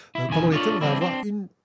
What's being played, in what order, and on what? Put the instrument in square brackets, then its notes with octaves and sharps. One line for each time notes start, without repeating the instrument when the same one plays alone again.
[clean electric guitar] E4
B1 F2 D#3 G#5
D4 F4 A4 C#5 D5
E3 G3 C4 D4 E4
C4 D4